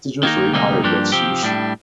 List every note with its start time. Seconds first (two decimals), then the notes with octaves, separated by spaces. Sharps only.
0.23 D#3 A#3 D#4
0.53 D2 C3 G3 A#3 D#4
0.82 G2 F3 A#3 D4 G4
1.12 C3 F3 C4 G4
1.43 A2 G3 D4